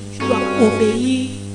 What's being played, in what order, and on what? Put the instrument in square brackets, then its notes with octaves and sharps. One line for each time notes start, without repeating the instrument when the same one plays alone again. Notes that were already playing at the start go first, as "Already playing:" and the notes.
[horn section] G2 [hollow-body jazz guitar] C4 A4 A#5 [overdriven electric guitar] C#4 [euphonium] F#4